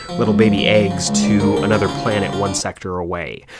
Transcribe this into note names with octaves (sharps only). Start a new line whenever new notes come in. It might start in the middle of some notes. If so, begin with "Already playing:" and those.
Already playing: E5
F3
C#2
F3
F3
F3
C#3
C#2
D2 D5
D2 A#4
C#3 G4
C#3 E4
E4
C#3 F4
G3
G4
C#3
F4
D4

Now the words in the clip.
little baby eggs to another planet one sector away.